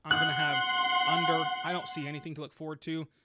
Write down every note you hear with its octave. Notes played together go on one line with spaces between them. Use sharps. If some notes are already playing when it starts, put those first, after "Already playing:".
F#5 C6 F#6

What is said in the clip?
I'm going to have under. I don't see anything to look forward to